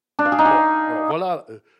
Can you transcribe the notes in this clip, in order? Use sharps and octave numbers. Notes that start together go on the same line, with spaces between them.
D4
F5
G#4
D#4
G#4